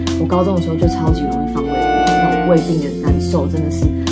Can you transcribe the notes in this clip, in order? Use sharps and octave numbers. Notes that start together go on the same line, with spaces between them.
F#5
D#3 F3 A3 D4 F#5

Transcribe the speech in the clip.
我高中的时候就超级容易犯胃病，那种胃病的难受，真的是